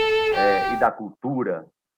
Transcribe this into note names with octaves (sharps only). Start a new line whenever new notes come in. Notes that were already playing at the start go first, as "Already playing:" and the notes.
Already playing: A4
G4